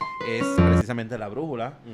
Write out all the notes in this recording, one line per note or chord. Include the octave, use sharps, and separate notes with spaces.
C6
B4
C#4
F2